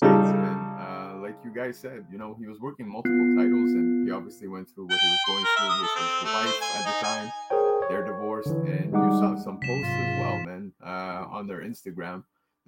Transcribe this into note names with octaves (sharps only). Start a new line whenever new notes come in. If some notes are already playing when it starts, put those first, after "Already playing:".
C#3 G3 D#4 A4
B3 F4 F#6 C7
G5
C6
A#4
E5
D#6
A4
C4
A3
C5
G#5
D#4
G#5
G#4 A#4 C5 C#5 G5
C#5
D3 E3
G3 G#3 D#4 F#5 D6
C3 F#3 B6 E7
G#2 F4